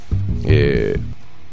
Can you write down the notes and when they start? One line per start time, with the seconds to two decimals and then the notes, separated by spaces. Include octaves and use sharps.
0.12 G2
0.29 A#1 E2
0.49 G#2
0.61 D#3 E3
0.75 D2
0.95 D#1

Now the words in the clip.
eh,